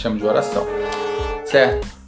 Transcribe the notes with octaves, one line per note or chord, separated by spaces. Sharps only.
A#3 G#4 C#5 F5
G#2 G#3 D4 A4 F#5
G#4 B4 C6 F7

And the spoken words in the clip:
chama de oração. Certo?